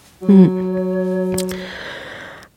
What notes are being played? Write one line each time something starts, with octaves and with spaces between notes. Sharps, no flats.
F#3 C#5